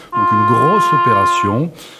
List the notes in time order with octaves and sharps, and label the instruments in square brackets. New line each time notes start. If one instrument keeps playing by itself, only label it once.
[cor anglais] F4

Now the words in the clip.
Donc, une grosse opération.